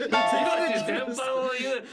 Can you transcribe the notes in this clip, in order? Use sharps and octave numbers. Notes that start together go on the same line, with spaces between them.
C#5 E5 F5 A5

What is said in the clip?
ロシ全般を言う。